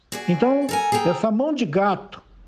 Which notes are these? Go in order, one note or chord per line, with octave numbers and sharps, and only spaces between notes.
F#4 G#4 D5
A4 A#4 G#5
G#4 A4 G5 G#5 A#5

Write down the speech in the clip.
Então, essa mão de gato